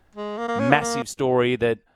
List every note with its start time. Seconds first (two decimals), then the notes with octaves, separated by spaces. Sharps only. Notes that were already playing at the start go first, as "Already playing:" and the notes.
0.15 G#3
0.38 A#3
0.48 A#3
0.59 C#4
0.70 A#3
0.81 A#3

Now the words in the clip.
massive story that